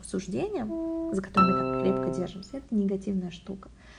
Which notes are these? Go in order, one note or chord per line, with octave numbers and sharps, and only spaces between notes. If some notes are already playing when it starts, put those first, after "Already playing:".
E4
C3 E6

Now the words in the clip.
суждениям, за которые мы так крепко держимся, это негативная штука.